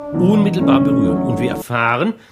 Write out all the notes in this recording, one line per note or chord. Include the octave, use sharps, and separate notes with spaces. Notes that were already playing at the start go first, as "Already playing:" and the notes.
Already playing: D4
E1 E2 B2 F#3
G1 G2 E3 A3 C#4
G1 G2 E3 F#3 A3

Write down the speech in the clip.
unmittelbar berühren. Und wir erfahren,